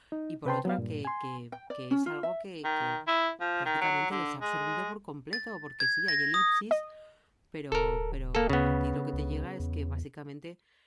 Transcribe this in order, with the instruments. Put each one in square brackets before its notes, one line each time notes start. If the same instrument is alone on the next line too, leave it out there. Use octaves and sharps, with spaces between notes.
[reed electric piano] D#4
C3 B4 C5 G5 A5 C6
F#3 B3 F5
G2 A#2
G#5 C6
[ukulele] G5
D5
C#4
F4
E5
[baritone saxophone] D#3
E4
F3
D#3
F#3
D3
G#3
[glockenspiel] A6
G#6
A#6
D#6
[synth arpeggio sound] D#5
[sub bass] D1 [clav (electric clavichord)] A4 A#4
[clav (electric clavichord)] A#3 A4
[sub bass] D2 [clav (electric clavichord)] C#3 B3
[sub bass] C#2
E2